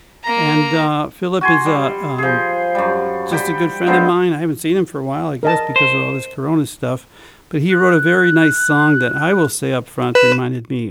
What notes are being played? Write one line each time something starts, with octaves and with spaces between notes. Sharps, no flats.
A#3 A#5
F#4 G#5 C6
G3
F3 G#4
F#2 G3
G3 G5 B5
D3 F3 G#3 B3
A#4 D#5 A5
C5
F#6
B4 E7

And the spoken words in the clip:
and uh, Philip is a um, just a good friend of mine. I haven't seen him for a while, I guess, because of all this Corona stuff. But he wrote a very nice song that I will say up front reminded me